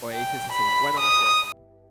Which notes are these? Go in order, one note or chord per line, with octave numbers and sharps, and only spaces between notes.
G5
B5
D#6